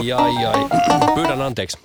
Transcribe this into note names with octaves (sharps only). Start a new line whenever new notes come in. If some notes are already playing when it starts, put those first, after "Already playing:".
D4 A#5
G5
C#4
F5
D4 F#5
D4
D#4
E4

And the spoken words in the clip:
Ai, ai, ai. Pyydän anteeksi.